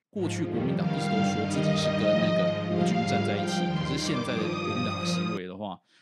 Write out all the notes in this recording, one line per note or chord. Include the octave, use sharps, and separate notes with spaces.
G#2 F3
F2 D#3 G3
G2 D#3 G3 F5
G2 D3 G3
D#2 D#3 G3 D#5
G2 D#3 G3
G#2 F3
G#2 F3
F2 D3 G3 F5
G#2 G3
G2 F3 G5
D#2 D#3 G3 C6
G2 D#3 G3 D6
G2 F3 D#6
G2 F3
A#2 F3